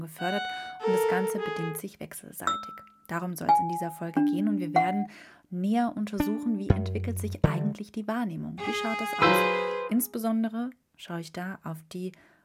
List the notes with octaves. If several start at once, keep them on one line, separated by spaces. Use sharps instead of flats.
F#5
A4 A#4
G#4
E6
G#5
D4
F#5
D4
F#2
D3 E3 G3
G#4
F#3 F4 B4 C5 E6